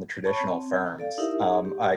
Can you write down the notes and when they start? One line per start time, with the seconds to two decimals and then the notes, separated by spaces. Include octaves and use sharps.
0.24 C#5 A5 B5 C#6
0.41 C4
0.99 A4 D5 F5
1.18 D#4 E4 G4 A#4 E5
1.41 D#4 G#4
1.65 G4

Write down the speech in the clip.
the traditional firms. Um, my